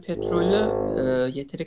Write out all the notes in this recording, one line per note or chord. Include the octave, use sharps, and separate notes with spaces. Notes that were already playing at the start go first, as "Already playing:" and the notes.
G#1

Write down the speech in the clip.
petrolü e, yeteri